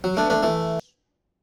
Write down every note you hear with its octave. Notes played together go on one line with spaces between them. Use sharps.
F#3
A3 D4
A3 D4
E3 A3